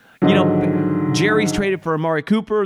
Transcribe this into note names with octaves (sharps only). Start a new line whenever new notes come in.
G#2 D3 D#3 F3 F#3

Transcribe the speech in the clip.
You know, Jerry's traded for Amari Cooper.